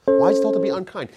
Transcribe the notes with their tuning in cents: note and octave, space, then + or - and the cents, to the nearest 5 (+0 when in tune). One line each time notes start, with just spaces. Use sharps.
C#4 +0 A4 +0 C5 +40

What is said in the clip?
Why is he told to be unkind?